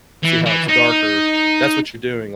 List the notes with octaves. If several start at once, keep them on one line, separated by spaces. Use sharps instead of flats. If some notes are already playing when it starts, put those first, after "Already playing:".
E3
E3
D#4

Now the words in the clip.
See how it's darker. That's what you're doing.